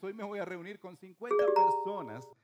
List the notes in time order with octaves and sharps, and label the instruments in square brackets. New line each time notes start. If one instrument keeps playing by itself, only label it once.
[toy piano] G#4
D5
G4
A#5